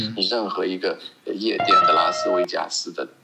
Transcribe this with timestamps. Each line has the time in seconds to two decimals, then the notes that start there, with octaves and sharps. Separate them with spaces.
1.60 F5
1.71 E6
1.82 D#5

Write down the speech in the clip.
你任何一个夜店的拉斯维加斯的。